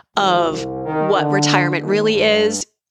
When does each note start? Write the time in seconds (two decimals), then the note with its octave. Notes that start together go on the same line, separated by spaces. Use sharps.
0.15 G#1
0.44 C2
0.84 D#3
1.16 D3
1.79 D#2
2.10 G2